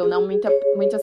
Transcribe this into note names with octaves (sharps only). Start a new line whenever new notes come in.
G#4
C#5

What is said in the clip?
ou não, muita, muitas